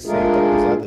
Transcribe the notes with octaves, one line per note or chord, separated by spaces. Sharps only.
G#3 A3 D4 F4 G#4 A#4